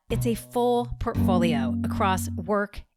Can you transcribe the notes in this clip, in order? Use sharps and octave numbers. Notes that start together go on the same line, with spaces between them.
B2
F#2 A#3